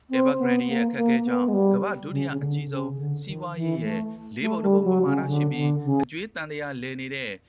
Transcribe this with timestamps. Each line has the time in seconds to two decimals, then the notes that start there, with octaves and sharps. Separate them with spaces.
0.10 C4
0.39 B3
0.67 A#3
0.96 A#3
1.25 B3
1.48 G#3
1.53 G3
2.11 C#3
2.31 C#3
2.40 D3
2.68 C#3
2.97 D3
3.26 D#3
3.55 E3
3.83 A3
4.40 A3
4.62 G3
4.84 F#3
5.05 C#3
5.27 D3
5.55 D3
5.85 C#3